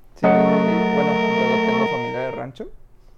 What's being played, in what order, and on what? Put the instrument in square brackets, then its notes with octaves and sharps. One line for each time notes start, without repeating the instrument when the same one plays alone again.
[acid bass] F#3 [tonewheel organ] A3 [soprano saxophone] A#4 [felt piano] D#5 F#5 C#7